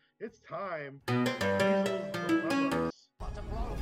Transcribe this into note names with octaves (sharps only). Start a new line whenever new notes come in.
B2
C4
G2
G3
E5
F3
E4
C#4
E2